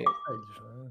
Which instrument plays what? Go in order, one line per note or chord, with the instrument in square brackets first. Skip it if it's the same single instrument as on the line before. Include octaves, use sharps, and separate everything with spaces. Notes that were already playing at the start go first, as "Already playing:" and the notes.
[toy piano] D6